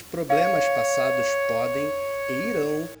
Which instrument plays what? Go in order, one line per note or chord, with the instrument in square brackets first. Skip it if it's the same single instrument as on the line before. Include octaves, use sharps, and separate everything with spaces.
[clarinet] C#5 [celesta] F5